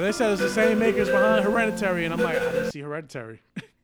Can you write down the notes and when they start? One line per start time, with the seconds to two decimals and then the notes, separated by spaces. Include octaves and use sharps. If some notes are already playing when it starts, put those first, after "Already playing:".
0.09 D4 F4
0.23 D4 F4
0.39 G3 B3 B4
0.61 B4
0.84 G4
0.97 B4
1.06 C5
1.28 F3 A3
2.13 B3
2.18 F3 A3 B4
2.33 C5
2.40 B4
2.54 C5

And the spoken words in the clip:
They said it's the same makers behind Hereditary, and I'm like, I didn't see Hereditary.